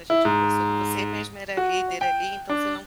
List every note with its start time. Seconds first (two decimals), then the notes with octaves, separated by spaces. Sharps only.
0.10 E4
0.25 G#2
1.57 F#4
2.01 G5
2.49 D4